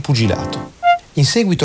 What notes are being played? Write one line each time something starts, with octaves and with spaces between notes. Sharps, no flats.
G2 D3 F3 A3 C4
F5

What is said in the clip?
pugilato. In seguito